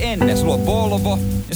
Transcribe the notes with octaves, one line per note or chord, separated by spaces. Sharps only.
G2 B3